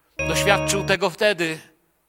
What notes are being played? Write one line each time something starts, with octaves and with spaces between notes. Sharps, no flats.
D2 D#4 C#5 D#7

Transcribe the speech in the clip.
doświadczył tego wtedy,